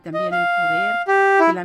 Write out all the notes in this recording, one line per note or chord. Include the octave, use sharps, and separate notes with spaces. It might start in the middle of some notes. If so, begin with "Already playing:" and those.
D#5
F5
G4
E4